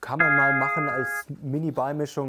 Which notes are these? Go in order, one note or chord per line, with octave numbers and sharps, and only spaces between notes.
G#4 F5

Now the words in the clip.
kann man mal machen als Mini-Beimischung